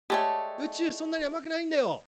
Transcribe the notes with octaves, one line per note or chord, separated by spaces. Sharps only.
G#3 A3 G4 C#5 D5 A5